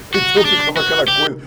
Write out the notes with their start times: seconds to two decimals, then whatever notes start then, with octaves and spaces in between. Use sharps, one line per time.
0.14 F#4
0.37 D#4
0.45 D4
0.77 F#4
1.08 G4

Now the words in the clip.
Então ficava aquela coisa.